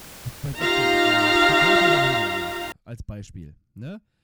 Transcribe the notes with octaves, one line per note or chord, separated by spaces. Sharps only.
D#4 F4 G4 F5 A#5